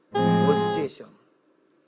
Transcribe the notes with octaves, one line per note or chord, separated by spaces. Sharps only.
A2 F3 G#3 C4 G#4